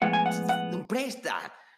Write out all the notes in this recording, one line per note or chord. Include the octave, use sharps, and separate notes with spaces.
A2 F3 G#3 B3 F#5
G#5
F#5
F#5